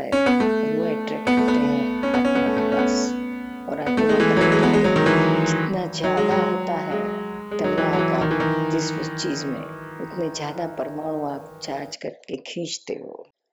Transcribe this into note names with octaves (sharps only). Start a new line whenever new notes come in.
C#4
B3
A3
B3
A3
B3
C#4
B3
C#4
B3
A3
A3
C#4
B3
B3
A3
G#3
E3
F#3
E3
G#3
B3
G#3
F#3
D#3
E3
F#3
G#3
F#3
G#3
G#3
F#3
E3
F#3
E3
D#3
E3
D#3